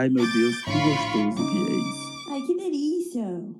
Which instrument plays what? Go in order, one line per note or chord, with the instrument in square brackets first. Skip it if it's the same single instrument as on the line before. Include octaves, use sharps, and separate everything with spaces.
[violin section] D6 G6 A6
[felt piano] A#1 A2 [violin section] F4 B5 C#6
[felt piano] C#3 D#4 [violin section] D6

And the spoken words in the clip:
ai meu Deus, que gostoso que é isso. Ai, que delícia.